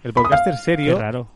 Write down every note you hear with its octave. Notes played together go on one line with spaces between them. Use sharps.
B5
D#6
F5